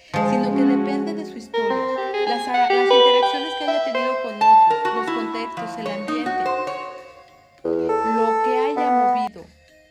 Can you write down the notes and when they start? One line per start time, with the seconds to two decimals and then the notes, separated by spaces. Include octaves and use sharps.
0.13 F3 G#3
0.50 C#4 F#4
1.54 A#4
1.70 C4
1.97 G4
2.14 G#4
2.27 G#5
2.54 F#5
2.70 G4
2.91 B4
3.23 G5
3.68 E5
3.95 C5
4.41 A5
4.70 A#4
4.85 F#4
5.07 E4
5.57 F3
5.86 C#5
6.08 D#4
6.26 F#4
6.46 C5
6.67 C#5
7.64 E2
7.89 A4
8.76 B3